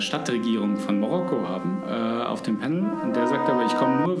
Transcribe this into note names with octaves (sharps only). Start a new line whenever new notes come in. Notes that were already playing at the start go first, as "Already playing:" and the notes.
C4
E4
D#4
C4
B3 D#4